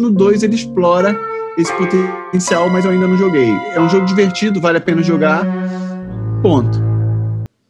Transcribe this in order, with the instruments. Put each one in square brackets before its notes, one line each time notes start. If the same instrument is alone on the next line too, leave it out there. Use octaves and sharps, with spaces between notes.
[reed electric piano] C2 C#3 A#3 C5
[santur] A4
F3 G4 C#6
[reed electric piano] B3 C#5 D#5 [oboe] F5 [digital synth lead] B5
[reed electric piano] F4 D#6 E6 [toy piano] C5 A#5 C6
[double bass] F#3
A1